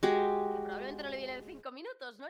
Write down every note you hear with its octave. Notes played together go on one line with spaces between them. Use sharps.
G#3 F#4 G4 G5